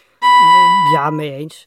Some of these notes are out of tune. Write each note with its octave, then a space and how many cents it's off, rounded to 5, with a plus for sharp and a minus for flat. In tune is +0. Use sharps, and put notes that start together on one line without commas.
B5 +0